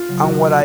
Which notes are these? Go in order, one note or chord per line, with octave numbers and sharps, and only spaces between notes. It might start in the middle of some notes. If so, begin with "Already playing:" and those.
Already playing: F4
C#3 F#3
F#4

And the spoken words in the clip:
on what I